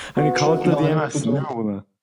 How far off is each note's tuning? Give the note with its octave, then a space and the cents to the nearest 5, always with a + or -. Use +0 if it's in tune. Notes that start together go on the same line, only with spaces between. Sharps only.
B3 +40 F#4 -25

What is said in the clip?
Hani kalk da diyemezsin değil mi buna?